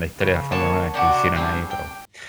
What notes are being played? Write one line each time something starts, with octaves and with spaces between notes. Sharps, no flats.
C#3
D3 A#3 C#5 A5
C3 D4 D#4 F#4
G3 C4 D4 G#4
G5